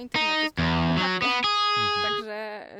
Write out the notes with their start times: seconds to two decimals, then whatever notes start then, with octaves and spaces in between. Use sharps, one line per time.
0.16 D#4
0.59 E2
0.97 F#3
1.22 B3
1.44 G#4